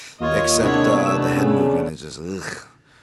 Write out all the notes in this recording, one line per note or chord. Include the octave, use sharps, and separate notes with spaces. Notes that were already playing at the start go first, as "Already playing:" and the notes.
D#2 A#3 F4 C#5 D#5
C3 D#3 G#3 B3 D4 E4 C#5
D#2 A3 B3 E6
C#3 C#4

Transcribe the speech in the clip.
except uh, the head movement is just ugh.